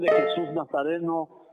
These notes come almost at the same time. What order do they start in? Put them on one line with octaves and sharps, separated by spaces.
D#5 A4 F5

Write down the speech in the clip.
de Jesús Nazareno